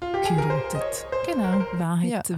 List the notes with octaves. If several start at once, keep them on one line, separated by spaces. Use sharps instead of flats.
F4
G4
G#4
A#4
C5
D#5
C#5
C5
A#4
C5
A#4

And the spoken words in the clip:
geheiratet. Genau. Wer hat Ja.